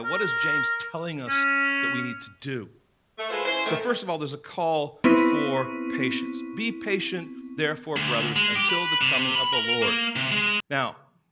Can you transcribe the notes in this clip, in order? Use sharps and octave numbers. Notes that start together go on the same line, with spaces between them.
A#4
C#4
A3
G#3 F4 A4 B4 C5
C#4 E4 C5
D#3 A3
B3 C4 E4 C#6 B6 D#7
D2
G#3
G4
B4
C3
B5
A#4
A#3
C3
G#3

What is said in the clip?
What is James telling us that we need to do? So, first of all, there's a call for patience. Be patient therefore, brothers, until the coming of the Lord. Now,